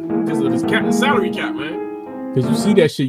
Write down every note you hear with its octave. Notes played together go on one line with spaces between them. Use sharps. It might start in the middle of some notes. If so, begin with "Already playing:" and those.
Already playing: E3 E4
G#3 A#3
E3 A3 B3
A#3 C4
G3 A3 B3
G#3 A#3
G#4
D#4
G#4
C4
A#2 G3 A3
A#3
G3 A3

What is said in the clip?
because of this cap, salary cap, man. Because you see that shit.